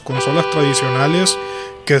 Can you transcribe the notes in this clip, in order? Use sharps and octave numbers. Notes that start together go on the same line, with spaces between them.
G4 B4